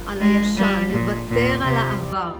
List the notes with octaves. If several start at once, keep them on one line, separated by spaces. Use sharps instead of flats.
G#3
G3
A#2
A#2
C3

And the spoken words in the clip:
על הישן, לוותר על העבר.